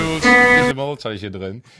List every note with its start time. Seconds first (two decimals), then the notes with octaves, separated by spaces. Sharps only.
0.23 B3